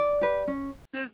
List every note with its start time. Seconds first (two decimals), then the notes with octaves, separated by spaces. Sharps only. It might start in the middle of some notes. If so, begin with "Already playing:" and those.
Already playing: D5
0.21 G4 B4
0.48 C#4